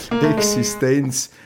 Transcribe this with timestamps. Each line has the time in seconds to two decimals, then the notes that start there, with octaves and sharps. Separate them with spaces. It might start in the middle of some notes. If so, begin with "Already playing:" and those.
0.11 A#3
0.23 A3
0.37 G#3